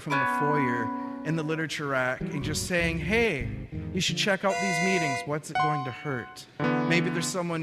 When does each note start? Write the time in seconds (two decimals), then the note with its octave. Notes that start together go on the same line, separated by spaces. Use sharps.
0.10 B3 C#4 B4 D6
2.21 E3 F#3 G3
2.41 D1 G2 A#2 F#3
2.79 C2 F2 F3
3.40 D1 G#1 G#2 C3
3.72 E2 G#2 D#3
4.08 D3 F3
4.49 B4 F5
5.55 F#5 C6
6.60 D3 E3 B3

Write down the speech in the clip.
from the foyer in the literature rack and just saying, hey, you should check out these meetings. What's it going to hurt? Maybe there's someone